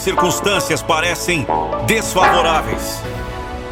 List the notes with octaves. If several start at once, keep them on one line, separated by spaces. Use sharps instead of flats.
D4 F4 F5
C#5
D#2
D5
B2 G3 G#3 C#4 F#4 G4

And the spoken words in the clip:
circunstâncias parecem desfavoráveis.